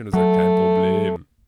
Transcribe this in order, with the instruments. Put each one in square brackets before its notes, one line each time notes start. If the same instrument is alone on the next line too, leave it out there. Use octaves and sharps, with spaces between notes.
[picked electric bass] F#3 [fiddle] A3